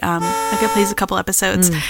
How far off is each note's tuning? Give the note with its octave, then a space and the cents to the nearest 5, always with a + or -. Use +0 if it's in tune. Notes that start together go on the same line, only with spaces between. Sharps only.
C#4 +0 A4 +30